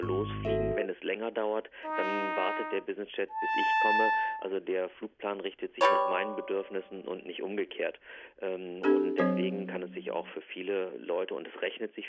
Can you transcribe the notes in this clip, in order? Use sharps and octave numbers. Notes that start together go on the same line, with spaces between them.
G#1 C#6
F#4 A4 E5
D#4
A5
G3 G4 B4 C#5
C4 D4 G4 A4
F#3 C4 C5 C#5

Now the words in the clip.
losfliegen. Wenn es länger dauert, dann wartet der Businessjet, bis ich komme. Also der Flugplan richtet sich nach meinen Bedürfnissen und nicht umgekehrt. Ähm, und deswegen kann es sich auch für viele viele Leute und es rechnet sich